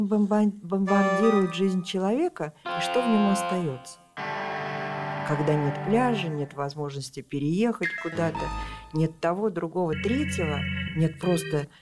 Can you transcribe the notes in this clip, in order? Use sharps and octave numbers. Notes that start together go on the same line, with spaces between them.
G3 D5
G4 D#6
C4 F4
D3 G3 A3
G#6 A#6 C7
E5
G#2 E3
G#1 A5 A#5 D#6
F2 C#3 E3 F#3
D#3 G4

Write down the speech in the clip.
бомбардируют жизнь человека, и что в нем остается? Когда нет пляжа, нет возможности переехать куда-то, нет того, другого, третьего, нет просто